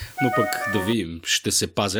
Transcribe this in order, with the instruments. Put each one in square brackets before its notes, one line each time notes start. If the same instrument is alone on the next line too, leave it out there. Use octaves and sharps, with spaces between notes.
[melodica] F#5
D#5
F#5
D5
F#3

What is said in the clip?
но пък да видим, ще се пазя.